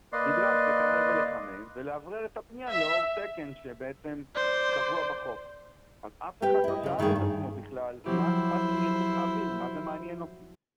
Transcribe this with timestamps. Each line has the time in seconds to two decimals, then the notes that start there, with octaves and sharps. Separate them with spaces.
0.12 A#3 B4 D5 D#5 C6
2.70 E5
4.36 C5 D5
6.42 G4 B4 G5
6.64 E4 D#5
6.83 C#3 F#3
6.99 G2 D#3 A3 A#3 G#4
7.16 G2
8.06 F3 F#3 E4 G4 C5